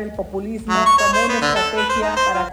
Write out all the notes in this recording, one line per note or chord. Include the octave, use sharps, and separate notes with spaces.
F#3
C#6
C#5
C5
B3
D3
A4
B4
C5
D#4
C5
F4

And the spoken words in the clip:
el populismo como una estrategia para